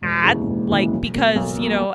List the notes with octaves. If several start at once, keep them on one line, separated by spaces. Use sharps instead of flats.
E1
D#2 C#3 E3 G#3
E1
D#2 C#3 E3 G#3
B1
B2 A#3
B1
B2 A#3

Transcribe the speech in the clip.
ad? Like, because, you know,